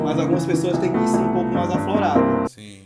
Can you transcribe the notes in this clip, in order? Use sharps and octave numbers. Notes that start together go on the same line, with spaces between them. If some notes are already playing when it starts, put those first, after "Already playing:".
Already playing: C#2 E3 A#3
C#3
E3
E3
C2
F3 A3 B3
C2
F3
G2
G2
G2
C2 A#3 C4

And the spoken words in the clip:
Mas algumas pessoas têm isso um pouco mais aflorada sim.